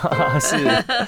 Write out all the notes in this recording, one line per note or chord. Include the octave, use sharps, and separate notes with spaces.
C5
E4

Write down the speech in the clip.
是